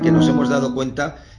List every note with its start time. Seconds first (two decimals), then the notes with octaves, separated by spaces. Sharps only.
0.01 E3
0.08 D#4
0.15 B3